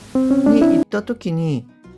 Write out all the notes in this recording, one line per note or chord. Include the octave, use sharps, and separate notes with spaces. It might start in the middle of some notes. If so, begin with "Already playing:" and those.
C4
C#4
D4
E4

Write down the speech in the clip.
に行った時に、